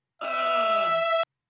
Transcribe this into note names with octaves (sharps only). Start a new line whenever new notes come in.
E5